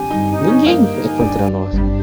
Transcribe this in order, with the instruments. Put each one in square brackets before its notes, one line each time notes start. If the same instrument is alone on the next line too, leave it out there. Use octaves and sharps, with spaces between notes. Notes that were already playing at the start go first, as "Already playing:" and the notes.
Already playing: [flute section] G#5
[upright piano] D#4
[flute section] D#4
[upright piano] C#4
[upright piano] A#3 [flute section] D#4
[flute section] G#5